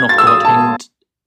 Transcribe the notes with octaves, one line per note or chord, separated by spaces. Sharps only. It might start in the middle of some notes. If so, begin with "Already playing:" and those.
Already playing: G#6
A6
E6
D#6
A5